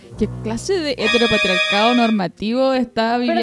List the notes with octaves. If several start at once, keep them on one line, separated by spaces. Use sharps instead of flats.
B1
D#5 D6 D#6 G#6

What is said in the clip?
¿qué clase de heteropatriarcado normativo está viviendo?